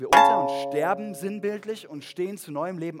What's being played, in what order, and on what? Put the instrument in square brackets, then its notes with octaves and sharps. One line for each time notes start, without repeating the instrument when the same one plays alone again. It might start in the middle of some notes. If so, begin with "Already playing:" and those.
[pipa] C#3 A5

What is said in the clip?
wir unter und sterben sinnbildlich und stehen zu neuem Leben